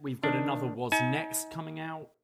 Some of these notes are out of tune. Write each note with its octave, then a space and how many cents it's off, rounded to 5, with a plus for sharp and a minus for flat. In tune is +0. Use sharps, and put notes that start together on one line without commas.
D#3 +0 D4 +0
D#4 +35 G#5 +40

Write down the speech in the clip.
We've got another Was Next coming out.